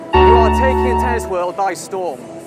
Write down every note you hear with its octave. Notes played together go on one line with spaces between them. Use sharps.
D2 F#4 A5 A#5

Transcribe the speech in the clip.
You are taking the tennis world by storm.